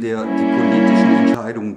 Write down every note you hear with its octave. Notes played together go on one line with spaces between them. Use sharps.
G3 A#3 C#4 E4